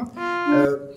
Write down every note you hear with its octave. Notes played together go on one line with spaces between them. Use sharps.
F4
D4